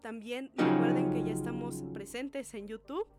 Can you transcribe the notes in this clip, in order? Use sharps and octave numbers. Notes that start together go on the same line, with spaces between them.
C#3 F3 F#3 C#4 D#4 G4